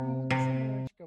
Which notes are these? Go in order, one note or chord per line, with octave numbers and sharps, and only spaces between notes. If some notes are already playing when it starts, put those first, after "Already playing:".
Already playing: C3
C3